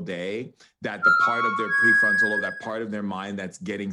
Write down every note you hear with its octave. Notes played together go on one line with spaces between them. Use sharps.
E6 F6
C#6
G#6